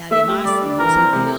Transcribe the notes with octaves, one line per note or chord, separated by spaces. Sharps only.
A3 E5
G4
G3 D5
D4
E3 A#4
C4
C3